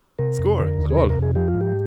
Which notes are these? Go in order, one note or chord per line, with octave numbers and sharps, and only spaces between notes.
C3 A#4
F2
D3 A#4
D#2
G#4
C3 A#4
A#4
F2
G#4
F3 G4
F4
G#2
G4